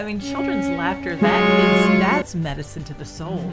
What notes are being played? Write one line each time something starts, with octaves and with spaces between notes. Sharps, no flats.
C#4
F#3 G#3 F4 C#5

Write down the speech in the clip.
I mean, children's laughter, that is that's medicine to the soul.